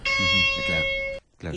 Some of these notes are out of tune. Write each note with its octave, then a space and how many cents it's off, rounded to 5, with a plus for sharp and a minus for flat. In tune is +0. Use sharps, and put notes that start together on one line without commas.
C#5 -30